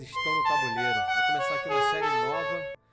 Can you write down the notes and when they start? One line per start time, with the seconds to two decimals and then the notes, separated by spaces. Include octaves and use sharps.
0.15 C6
0.45 A5
0.77 F#5
1.08 F#5
1.39 C#5
1.70 G#4
2.02 A4
2.33 C#5